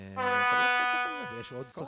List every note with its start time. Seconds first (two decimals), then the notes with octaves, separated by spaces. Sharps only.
0.18 B3